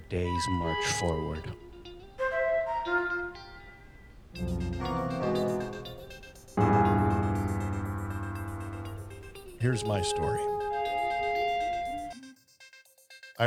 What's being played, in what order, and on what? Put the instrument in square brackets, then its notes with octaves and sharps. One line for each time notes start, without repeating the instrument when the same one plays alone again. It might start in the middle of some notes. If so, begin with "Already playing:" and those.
[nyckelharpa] B5
G#4 B5
[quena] C5
E5
A#5
F4
[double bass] B1 F2
[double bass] C3 E3 [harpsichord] A#3 B3 C#6
[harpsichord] G#2 B2
[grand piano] A#1 E2 G2 G#4
[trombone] G#4
[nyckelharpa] F5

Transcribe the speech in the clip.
days march forward. Here's my story. I